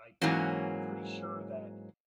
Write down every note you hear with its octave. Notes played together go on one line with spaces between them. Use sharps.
G#2 E3 F#3 A#3 C#4